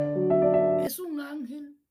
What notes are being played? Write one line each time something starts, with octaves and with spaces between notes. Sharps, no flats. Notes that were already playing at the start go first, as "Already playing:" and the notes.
Already playing: D3 D5
F#3
E5
D4 D5
E5